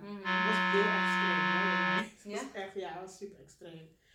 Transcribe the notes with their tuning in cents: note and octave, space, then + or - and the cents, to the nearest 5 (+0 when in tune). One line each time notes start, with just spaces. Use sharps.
F#3 +0 F4 +0